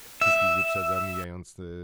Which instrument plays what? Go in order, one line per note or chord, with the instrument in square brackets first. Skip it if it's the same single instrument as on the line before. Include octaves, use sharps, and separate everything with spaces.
[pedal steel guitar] E5